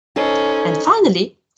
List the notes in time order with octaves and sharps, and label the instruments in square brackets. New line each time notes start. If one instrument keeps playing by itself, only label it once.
[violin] C#4 [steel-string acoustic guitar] D#4 A4 C5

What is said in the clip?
And finally,